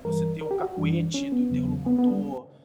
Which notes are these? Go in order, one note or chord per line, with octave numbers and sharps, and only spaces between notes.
G2 E3 G3 A#4
A#4
G4
F#4
F#2 E3 G3 D4
C#4
B3
E2 C#3 F#3
B3
B3
G3